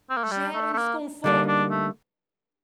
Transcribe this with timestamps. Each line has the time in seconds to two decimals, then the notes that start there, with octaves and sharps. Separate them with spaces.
0.10 C4
0.17 A#3
0.24 A3
0.31 G3
0.54 A3
0.73 A3
0.78 A#3
1.24 D3 G3 A#3 D4 D#4
1.48 D4
1.70 A3